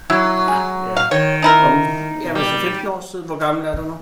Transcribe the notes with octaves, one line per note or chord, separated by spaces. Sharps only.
F#3 E4
G#4
F5
D#3 C#5
D#4 E4 A#4
G3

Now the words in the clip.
Ja. Om, Ja, hvis det er 15 år siden, hvor gammel er du nu?